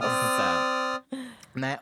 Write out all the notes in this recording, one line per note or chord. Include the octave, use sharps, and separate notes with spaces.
C4 D5 D#6 F6